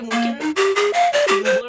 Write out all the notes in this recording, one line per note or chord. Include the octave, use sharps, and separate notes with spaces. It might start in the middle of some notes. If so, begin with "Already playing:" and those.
A#3
D#4
G4
G#4
F5
D5
G4
C5